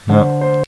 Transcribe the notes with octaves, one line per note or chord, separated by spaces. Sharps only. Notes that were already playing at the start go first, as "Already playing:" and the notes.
D3 C5
C5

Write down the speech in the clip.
Ja.